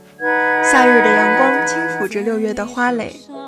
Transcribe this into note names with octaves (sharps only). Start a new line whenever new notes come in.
D#4 B4 F#5 G#6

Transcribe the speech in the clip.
夏日的阳光轻抚着六月的花蕾，